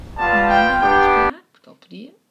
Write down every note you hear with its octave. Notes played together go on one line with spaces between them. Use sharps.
G3 B3 F4 A5
G5
B3 D4 G4 G5